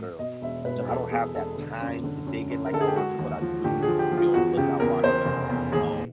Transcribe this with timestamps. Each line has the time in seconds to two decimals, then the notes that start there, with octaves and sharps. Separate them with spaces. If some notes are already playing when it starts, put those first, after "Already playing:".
0.19 B2 D#5
0.42 E1 E5
0.65 B2 B4
0.89 E2 A4
1.11 E2 G#4
1.34 E1 A4
1.57 D3
1.80 F#2
2.04 D3
2.27 F#2
2.50 F#2
2.66 A#4
2.72 D3 A4
2.81 G#4
2.88 G4
2.95 G#3 F#4
3.19 D#2
3.42 F3
3.64 D3 G4
3.83 G#4
3.88 F3
3.99 G4
4.11 F3
4.17 F4
4.34 E2 F#4
4.57 C#3 G4
4.80 E2 A#4
5.03 E2 C5
5.26 F1
5.49 E2
5.72 D#2 G#4